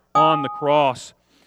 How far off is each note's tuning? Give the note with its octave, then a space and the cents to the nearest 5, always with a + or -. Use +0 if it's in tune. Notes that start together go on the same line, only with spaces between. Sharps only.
G#5 +0 D#6 +0